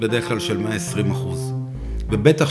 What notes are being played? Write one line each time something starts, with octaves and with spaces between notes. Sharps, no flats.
F3
C3
A1
C#3